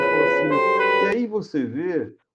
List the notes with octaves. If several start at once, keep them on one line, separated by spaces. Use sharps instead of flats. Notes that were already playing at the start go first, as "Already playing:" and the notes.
Already playing: E2 C#3 F3 B4
F#2 D3 G3 C5
B4